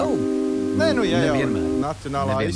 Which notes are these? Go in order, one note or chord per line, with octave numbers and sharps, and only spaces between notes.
C4 D#4 G4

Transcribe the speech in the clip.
Nu, Nē, nu, ja jau nacionālā nevienmēr.